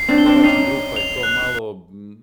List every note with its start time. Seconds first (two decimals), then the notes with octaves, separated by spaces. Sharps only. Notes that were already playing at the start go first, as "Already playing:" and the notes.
Already playing: C7
0.09 C4 D4
0.18 G7
0.26 C4 D4
0.44 C#4 D#4 C7
0.70 C7
0.96 F7
1.23 F#6